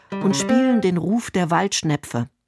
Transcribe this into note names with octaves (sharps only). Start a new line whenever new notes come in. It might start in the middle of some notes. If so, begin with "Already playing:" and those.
G3
D#3
C#3
G3
C4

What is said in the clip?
und spielen den Ruf der Waldschnepfe,